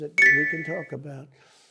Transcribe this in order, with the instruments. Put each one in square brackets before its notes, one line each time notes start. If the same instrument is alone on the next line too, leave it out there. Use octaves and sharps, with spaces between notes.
[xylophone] C#7
A6
B6